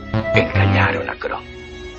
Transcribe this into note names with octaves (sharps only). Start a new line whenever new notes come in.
A2
E5
A2
C5
G2
B4